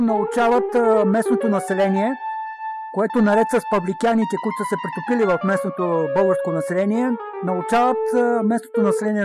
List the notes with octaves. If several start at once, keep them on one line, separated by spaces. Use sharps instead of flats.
G#4
A4
A#4
G#4
G4
G#4
A4
A#4
A4
G4
C#5
F#5
A5
G#5
G5
A5
A5
A#5
B5
C6
B5
A#5
A5
G#5
F5
D5
C#5
D#5
D5
C#5
A4
A#4
G#4
G4
A4
A4
A#4
A4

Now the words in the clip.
научават местното население, което наред с павликяните, които са се притопили в местното българско население, научават местното население